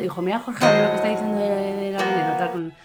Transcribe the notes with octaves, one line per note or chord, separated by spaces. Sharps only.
F2 A2 D#3 F#3 C5 D#5
F3 A#3 B3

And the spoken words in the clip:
Dijo, mira Jorge Javier lo que está diciendo de, de la veneno, tal. Con...